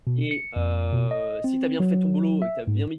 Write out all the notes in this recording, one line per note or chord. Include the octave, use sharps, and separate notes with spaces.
B2
C#7
F2
B2
D#5
C4
F#3
E5
G#2